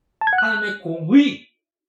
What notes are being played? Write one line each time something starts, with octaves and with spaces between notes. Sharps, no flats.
A5
G#6
F#5
F#6